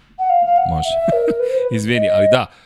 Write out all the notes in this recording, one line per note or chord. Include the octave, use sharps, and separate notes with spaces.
F#5
F5
F5
F#5
E5
A#4
B4
C5
B4
D#5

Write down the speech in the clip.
Može. Izvini, ali da,